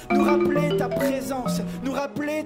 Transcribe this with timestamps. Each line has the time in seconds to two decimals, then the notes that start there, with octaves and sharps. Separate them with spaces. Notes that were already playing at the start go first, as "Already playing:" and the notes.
0.10 G#3 F4
0.19 E4
0.29 F4
0.40 F4
0.56 E3
0.71 G4
0.91 E5
1.00 C4 C#5
1.46 F3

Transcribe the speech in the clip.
nous rappeler ta présence, nous rappeler